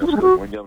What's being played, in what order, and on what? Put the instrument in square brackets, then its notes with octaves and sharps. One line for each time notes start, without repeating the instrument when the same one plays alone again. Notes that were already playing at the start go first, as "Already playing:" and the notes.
[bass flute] D4
F4
D4
G#3
F#4